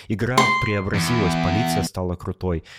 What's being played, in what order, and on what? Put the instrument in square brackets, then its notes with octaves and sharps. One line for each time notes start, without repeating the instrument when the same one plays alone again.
[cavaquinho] C6
[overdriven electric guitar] E2